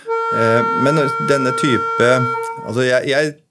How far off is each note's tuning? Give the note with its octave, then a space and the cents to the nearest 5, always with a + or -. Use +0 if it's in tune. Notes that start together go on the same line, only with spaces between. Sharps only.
A#4 -35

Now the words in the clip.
Men denne type Altså, jeg, jeg,